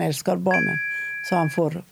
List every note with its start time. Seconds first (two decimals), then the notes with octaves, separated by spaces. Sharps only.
0.51 G#6 D7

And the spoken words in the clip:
älskar barnen. Så han får,